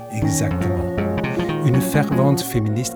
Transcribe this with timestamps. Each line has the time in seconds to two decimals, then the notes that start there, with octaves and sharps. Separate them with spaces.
0.22 D#3 C#4
0.51 F2
0.60 F#2 F3
0.98 F#2 G#3
1.17 C#3
1.24 C3
1.37 F3 F4
1.49 D#3
1.74 F#3 C#4
1.94 G#3
2.12 F3 G#3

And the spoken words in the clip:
exactement. Une fervente féministe